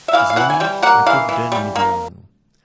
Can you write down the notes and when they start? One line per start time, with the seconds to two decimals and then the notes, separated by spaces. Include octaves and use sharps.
0.08 E5
0.13 E3 F5
0.30 F5
0.36 E3 F#5
0.50 G#5
0.60 G3 G5
0.83 A#3 F#5
1.06 E3 F5
1.29 E3
1.52 G3
1.76 A#3